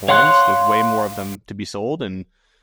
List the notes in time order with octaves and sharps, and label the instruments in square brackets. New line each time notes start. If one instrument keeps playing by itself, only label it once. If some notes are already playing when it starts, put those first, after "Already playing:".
[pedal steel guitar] C#5 F5 F#5 C6 F#6